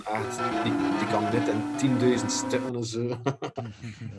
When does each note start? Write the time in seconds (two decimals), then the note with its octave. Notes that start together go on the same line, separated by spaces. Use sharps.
0.19 G4
0.24 A#2 F#4
0.38 A#2 F4
0.51 G#2 E4
0.65 F#2 F4
0.78 F#2 E4
0.91 G2
1.06 G#2
1.19 G#2
1.33 G#2 D4
1.46 A2
1.59 A#2
1.74 B2
1.87 A#2 C4
2.00 B2 B3
2.12 A#2 B3
2.28 B3
2.42 C4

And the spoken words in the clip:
echt die, die kabinet in 10.000 stukken en zo.